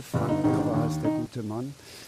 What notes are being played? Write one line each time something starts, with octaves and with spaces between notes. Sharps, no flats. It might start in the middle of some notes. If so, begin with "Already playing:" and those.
G1 G2 D3
D#4
A1 G#2 D#3 D#4
D4
D#2 D#3
D#3 D#4